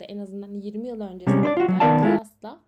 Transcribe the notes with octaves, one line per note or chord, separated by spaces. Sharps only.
C3 G3 G#3 C#4
D4 C5 D5
F4 F#4
F#3
D#3 B3 A#4 D5 F5 A5
G#3 E4 F4